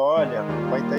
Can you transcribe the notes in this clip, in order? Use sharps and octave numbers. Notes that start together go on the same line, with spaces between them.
G#2 D#3 G#3
D#2 D#3 G3 A#3 F4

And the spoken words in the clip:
olha, papai tá